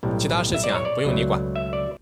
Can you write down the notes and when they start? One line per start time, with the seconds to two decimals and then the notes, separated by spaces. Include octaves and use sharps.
0.03 B1 A2 G3
0.54 E5
0.64 D5
0.75 C#5
0.85 D5
1.05 C#2 B2 F#3 A3
1.56 E5
1.73 D5